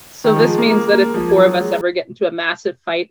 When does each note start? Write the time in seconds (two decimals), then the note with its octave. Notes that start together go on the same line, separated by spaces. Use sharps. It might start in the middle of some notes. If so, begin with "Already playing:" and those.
0.24 D#3
0.36 F3
0.48 G#3
0.58 A#3
0.70 A#3
0.92 A#3
1.03 G#3
1.14 F3
1.38 F#3
1.60 G#3